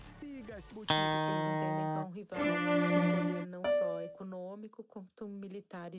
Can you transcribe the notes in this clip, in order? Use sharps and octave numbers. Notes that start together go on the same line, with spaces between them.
D#3
F3 D4
D5